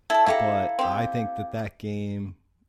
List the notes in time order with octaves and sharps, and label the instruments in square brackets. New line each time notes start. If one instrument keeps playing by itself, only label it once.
[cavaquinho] E4 D5 [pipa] A4
[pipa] C#3 F#4 G4 [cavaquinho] E4 A4 A#5 [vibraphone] F5
[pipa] C4 G4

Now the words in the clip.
but I think that that game,